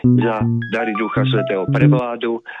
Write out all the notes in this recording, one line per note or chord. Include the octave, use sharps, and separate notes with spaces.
B2
A5
A#2
G#6
F#5
D6
C3
E5
C#3
D3